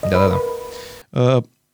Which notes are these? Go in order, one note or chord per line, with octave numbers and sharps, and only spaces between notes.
D#5
B4
A#4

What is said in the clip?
Da, da, da. Uh,